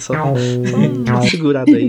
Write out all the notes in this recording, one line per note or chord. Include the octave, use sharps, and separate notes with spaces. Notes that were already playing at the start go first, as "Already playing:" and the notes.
D#3
C#3
B2
B2